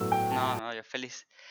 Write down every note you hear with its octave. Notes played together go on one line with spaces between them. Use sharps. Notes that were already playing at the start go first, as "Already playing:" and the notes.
Already playing: A2 F#3 B3 E6
G5
A5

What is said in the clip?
No, no, yo feliz.